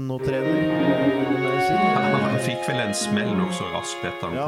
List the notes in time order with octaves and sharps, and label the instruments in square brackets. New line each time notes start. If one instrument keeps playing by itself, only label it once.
[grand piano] C3 [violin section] C4 D#4 A#4
[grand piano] D#3
F3
C#3
C3
C#3
C3
C3
[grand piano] C#3 [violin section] F#4 C#5 F#5
[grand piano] G#3
A#3
G#3
G#3
[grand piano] C4 [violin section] F4 G#4 D#5 G#5
[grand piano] A#3
G#3
[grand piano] F#3 [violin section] F4 G#4 C#5
[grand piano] F3